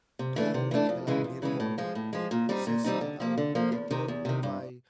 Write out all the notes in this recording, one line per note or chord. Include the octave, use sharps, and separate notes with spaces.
C3
E3 A3 D4
C3
E3 A3 D4
F2
C#3 E3 G#3
F2
C#3 E3 G#3
A2
F3 G#3
A2
F3 G#3
A#2
G3 C4 D#4
A#2
G3 C4 D#4
D3
F3 A#3
D3
F3 A#3
E2
C3 D#3
E2
C3 D#3
G2